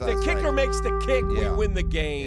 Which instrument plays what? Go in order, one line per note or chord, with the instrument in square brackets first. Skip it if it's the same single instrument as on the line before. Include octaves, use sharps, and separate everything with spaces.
[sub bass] A1 [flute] G4
[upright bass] D#1 E2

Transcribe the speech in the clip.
No, if the kicker night. makes the kick, Yeah. we win the game.